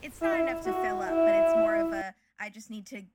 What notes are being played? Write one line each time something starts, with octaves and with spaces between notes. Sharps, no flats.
E4
F#4
E4